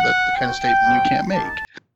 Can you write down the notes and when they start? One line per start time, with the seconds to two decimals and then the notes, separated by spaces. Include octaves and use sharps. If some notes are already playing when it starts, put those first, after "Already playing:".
Already playing: F#5
0.35 C4 F#4 G5
0.84 G3 C4 F#4
1.32 A#3 D#4 G4 A5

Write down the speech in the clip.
that's the kind of statement you can't make